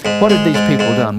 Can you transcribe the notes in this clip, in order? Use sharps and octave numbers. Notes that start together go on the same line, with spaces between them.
G#2
G#3
G#2
G#2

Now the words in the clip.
what had these people done?